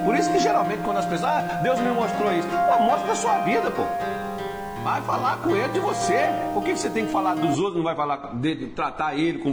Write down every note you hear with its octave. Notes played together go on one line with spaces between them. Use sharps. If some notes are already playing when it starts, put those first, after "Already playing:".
Already playing: F3 D#4
C5
F3 A#4 C#5
F3
F3
F3
G3 C5 D#5
C#5 F5
C#4
C5 D#5
F4 C#5 F5
G3 G5
G#5
D#5 G5
F4 D#5 G5
C5 D#5
F4
A#4 C#5
G3 G#4 C5
G3
A#2
A#2
G3 G4 A#4
G4 A#4
A#3
G4
D#4
D#4
D#4
A#3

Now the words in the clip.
Por isso que geralmente quando as pessoas, ah, Deus me mostrou isso. Ah, mostra da sua vida, pô. Vai falar com ele de você. Por que você tem que falar dos outros, não vai falar de, tratar ele com